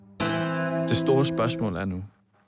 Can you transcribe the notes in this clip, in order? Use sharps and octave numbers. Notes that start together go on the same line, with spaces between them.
E3 C4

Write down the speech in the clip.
Det store spørgsmål er nu,